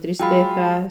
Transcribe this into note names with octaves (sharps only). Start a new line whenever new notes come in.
F#3 G#3 F4 G5 B5